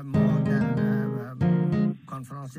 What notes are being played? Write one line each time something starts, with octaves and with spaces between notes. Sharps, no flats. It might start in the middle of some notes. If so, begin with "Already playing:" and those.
C3 D#3 G3 G#3
G#3
G#3
A#3
G#3
D3 F3 A#3
G#3